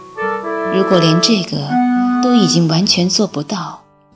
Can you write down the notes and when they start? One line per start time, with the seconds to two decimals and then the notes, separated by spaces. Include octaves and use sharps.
0.17 A4 A#4 D5 A5
0.44 E4 A4 D5 E5
1.69 B3 F#5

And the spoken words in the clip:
如果连这个都已经完全做不到，